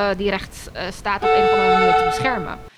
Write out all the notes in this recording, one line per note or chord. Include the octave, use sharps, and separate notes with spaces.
A4 F#5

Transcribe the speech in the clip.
die rechtsstaat op een of andere manier te beschermen.